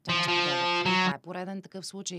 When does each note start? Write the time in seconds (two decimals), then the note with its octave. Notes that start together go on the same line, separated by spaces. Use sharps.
0.09 F3
0.28 F3
0.86 F#3